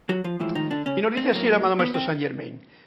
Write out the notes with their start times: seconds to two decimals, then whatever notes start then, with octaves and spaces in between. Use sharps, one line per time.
0.09 F#3 F#4
0.24 F3 F4
0.39 A2 E3 F3 G#3 E4
0.55 D#3 D#4
0.71 D3 D4
0.86 C#3 C#4
1.17 C4
1.32 A2 F#3 A#3
1.79 B3
1.94 C4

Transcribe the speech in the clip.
Y nos dice así el amado Maestro Saint Germain.